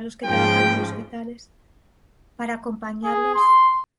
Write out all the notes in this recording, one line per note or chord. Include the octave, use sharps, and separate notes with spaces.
G#2 C#3 F3 G5
G#4
C6